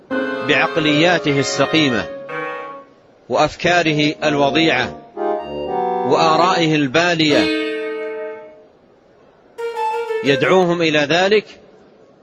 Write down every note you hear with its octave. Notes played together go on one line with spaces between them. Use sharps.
C#3 A3 C4 C5 D#6 F#6
D5
F4 F#4 C#5 D#5 C7
C#5
D#3 C#4 B4
G#3
D2 A#3
G#3 D#4 F4 G4 G#4
D2 A#5
F#3 B3 G4
A3 D#4
A#4
A5
A#4
A4
C5
F#4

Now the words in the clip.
بعقلياته السقيمة وأفكاره الوضيعة وآرائه البالية يدعوهم إلى ذلك